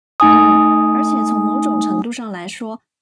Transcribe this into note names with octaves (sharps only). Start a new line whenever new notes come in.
A3 D#4 G#5 D#6